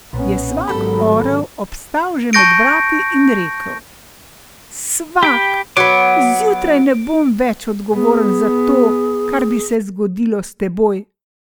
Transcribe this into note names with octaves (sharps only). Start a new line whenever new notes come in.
B1 A#2 B3 C#4
G#1 D#3 F#3 G4 A4 A#4 B5
A5 C#6 G6 A#6 C#7 D7
G4 G5 B5
F#3 B3 D6
B3 G#4